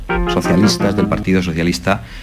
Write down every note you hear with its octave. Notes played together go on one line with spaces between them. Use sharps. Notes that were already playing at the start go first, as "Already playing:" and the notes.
F3 G4 A#4
F4 G#4
F3 D#4 G4
G3 A#3
G#2 F3 G#3
G3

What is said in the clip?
socialistas del Partido Socialista